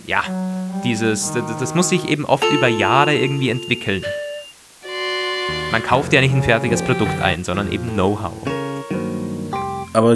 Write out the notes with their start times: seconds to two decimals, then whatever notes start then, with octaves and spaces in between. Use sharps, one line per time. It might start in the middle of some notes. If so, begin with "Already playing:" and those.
0.21 F#3
0.69 G3
1.21 D#3
2.42 F4 A4 F7
4.03 D5
4.87 F#4 D5 C6
5.49 D#2
5.91 F1 E2
6.28 C#3
6.71 F3 G4
7.05 F#2 D3 E3
7.54 F2 F3
7.87 A2
8.47 C#3 A#4 C#5 E7
8.91 G2 D#3 F#3 A#3 C5
9.52 F1 C2 G4 C6 D7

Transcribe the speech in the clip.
ja, dieses, das, das muss sich eben oft über Jahre irgendwie entwickeln. Man kauft ja nicht ein fertiges Jo. Produkt ein, sondern eben Know-how. Aber